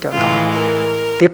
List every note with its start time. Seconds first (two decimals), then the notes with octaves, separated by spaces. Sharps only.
0.12 A2 E3 G#3 F4
0.53 A#4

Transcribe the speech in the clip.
chỗ đó tiếp